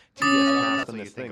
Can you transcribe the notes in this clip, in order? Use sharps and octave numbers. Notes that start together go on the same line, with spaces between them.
C#4 D6 D#6 A6